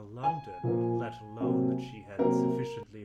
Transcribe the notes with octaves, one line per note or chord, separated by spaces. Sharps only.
G#5
A#2 F3 A#3
C3 F#3 A#3
C3 F#3 A#3 A#4